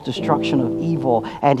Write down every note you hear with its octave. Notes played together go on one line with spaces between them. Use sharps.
A2 E3 G3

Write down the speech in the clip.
destruction of evil and